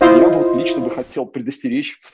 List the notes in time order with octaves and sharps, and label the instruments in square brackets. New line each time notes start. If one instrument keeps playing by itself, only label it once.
[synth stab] E4 F4 C5 D#5